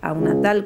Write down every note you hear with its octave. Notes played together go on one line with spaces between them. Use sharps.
C#2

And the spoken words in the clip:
a una tal